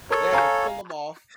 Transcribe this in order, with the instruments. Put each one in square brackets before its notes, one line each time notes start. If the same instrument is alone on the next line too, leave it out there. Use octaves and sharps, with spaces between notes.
[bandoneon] A4 C#5 [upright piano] A#4
[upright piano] F5 G#5 A#5